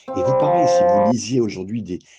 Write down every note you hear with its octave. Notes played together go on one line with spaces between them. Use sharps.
C4
G3
F3
F3
F3
G3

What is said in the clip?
Et vous pareil, si vous lisiez aujourd'hui des